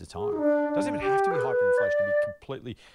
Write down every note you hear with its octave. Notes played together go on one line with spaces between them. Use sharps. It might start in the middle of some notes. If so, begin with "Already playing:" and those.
G#4
D#4
D4
D4
G4
B4
G#4
B4
D5